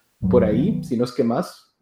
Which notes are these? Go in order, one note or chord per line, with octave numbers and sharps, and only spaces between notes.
D#1 G#2 F#3
D#3 F#3 B3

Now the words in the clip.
por ahí, si no es que más,